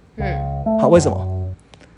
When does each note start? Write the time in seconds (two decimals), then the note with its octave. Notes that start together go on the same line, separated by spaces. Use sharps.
0.19 C#2
0.66 A3
0.96 F#2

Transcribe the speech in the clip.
嗯，好，为什么？